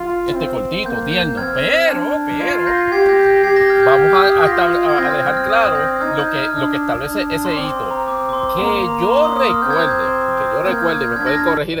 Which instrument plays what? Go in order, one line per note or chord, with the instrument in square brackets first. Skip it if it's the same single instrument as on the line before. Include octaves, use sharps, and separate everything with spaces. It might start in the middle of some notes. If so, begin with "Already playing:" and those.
Already playing: [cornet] F4
C4
[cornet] A#3 [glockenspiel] G6
[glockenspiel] G6
[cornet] C4 [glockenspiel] F6 G#6
[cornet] D4
[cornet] F4 [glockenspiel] G#6 C7
[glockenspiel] G6 A#6
[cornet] G4 [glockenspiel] G#6 C7
[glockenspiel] G6 A#6
G6 A#6
A#6
[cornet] G4 [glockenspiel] G#6 C7
[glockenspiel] G6 A#6
F6 G#6
G6
F6
D#6
F6
[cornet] F4 [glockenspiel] G6 A#6
[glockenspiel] G#6
[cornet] C4 [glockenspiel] G6 A#6
[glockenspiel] F6 G#6
G6
F6
D#6
G6 A#6
[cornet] D#4 [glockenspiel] F6 G#6
[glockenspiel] G6
F6
[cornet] D4
D4
[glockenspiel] C6
[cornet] C4 [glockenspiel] D6
[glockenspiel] A#5
D6
D6
C6
[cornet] A#3 [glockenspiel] A#5
[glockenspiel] A#5
A#5
C6
D#6
D#6
F6
[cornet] C4 [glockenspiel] G6
[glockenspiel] G#6
G6
[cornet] A#3 [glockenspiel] F6 G#6
[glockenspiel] G6
F6 G#6
F6 G#6
G6
[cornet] D4 [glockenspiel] F6 G#6
[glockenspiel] A#6
F6 G#6